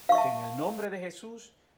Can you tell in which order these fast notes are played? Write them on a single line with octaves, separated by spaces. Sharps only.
F5 C#6 E5 A5